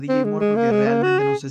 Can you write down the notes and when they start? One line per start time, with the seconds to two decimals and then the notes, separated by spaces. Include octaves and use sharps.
0.09 C4
0.24 G#3
0.40 G#3
0.56 A#3
0.71 G#3
0.87 A#3
1.03 F#4
1.19 G#4